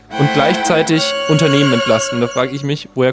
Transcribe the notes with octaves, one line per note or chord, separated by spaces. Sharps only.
A3 E4 C5 F#5 G5
C#5 F6 F#6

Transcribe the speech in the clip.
und gleichzeitig Unternehmen entlasten. Da frage ich mich, woher